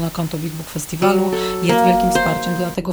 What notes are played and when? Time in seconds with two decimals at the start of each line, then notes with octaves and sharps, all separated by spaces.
1.02 F#3
1.32 A4
1.69 A#3
2.15 C5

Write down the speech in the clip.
na konto Big Book Festiwalu, jest wielkim wsparciem dla tego